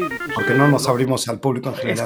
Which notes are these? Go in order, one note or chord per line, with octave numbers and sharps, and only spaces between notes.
D#5
A#4
F4
A4
G4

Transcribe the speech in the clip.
incluso Porque no nos abrimos al público en Es general.